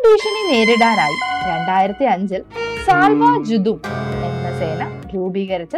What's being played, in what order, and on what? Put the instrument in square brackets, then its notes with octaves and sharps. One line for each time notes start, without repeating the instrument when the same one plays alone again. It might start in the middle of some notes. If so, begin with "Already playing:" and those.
[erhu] C6
[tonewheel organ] F#5
[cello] A#4
D3
[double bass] F#2 C3 [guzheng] A2 G4 [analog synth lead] G#3 [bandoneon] C5 F5 F#5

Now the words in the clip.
ഭീഷണി നേരിടാനായി രണ്ടായിരത്തി അഞ്ചിൽ സാൽവ ജുദു എന്ന സേന രൂപീകരിച്ച